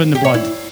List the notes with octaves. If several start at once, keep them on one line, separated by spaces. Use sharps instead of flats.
G4
C#5
E4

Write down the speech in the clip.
in the blood.